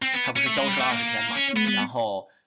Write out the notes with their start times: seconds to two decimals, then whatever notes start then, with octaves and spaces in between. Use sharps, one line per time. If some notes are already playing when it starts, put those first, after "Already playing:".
0.02 C4
0.13 B3
0.36 C#4
0.46 A3
0.57 G#3
0.68 G3
0.80 A3
0.90 A#3
1.35 C#4
1.57 B3
1.68 B3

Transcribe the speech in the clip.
他不是消失了二十天嘛，嗯，然后